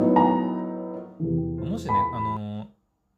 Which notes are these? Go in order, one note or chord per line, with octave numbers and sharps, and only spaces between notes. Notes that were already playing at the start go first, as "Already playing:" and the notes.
Already playing: A2 F#3 B3 D#4
A#5
E2 C3 E3
B5